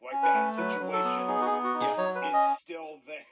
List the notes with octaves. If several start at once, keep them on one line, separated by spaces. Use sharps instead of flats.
C#4
B4
A3
F#3 B4
F#3
A4
B3
D#4 G#4
F#4
G#4
B3
F#4
D#4
G#4
F#3 C#5
B4
C#4
D#5